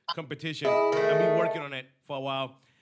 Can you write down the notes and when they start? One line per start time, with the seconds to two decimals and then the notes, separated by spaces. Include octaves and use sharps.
0.65 E4 G#4 D#5 D#6
0.92 D#3 A3